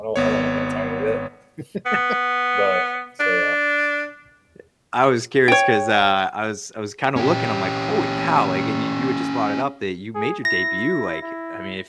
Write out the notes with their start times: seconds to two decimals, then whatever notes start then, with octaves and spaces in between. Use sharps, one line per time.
0.16 G#1 B3 C#5
1.86 B3
3.20 D4
5.48 C#5 G5
7.16 C#4 G4
10.15 G#4
10.45 E4 A#6
11.22 E4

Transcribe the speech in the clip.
I don't, I don't want that title yet. but so yeah. I was curious because uh, I was I was kind of looking. I'm like, holy cow! Like, and you, you had just brought it up that you made your debut. Like, I mean, it